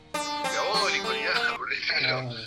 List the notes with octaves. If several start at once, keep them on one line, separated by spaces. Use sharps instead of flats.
D4
C4
G3
A3
A#3